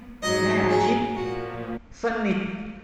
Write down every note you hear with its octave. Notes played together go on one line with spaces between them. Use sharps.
G#2 F#3 D#5
G#4
A#2 F3 F#4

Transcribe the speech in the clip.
แนบชิดสนิท